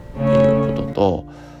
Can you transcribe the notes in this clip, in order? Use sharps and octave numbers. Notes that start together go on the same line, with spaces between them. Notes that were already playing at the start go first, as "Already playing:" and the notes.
C#3 A3 C#4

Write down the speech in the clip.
ていうことと、